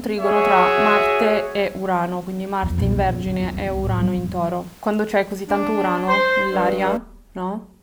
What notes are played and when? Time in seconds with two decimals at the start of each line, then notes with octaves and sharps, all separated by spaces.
0.19 F#4 G#4 C#5 E5
2.62 F2
2.78 B1
2.92 B1
3.09 F#1
3.26 D3
3.40 F2
3.53 D#3
3.67 C2
3.84 A2
3.97 F#3
4.13 F1
5.48 D4
6.07 C5
6.52 G2
6.80 G2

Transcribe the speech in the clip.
trigono tra Marte e Urano, quindi Marte in Vergine e Urano in Toro. Quando c'è così tanto Urano nell'aria, no?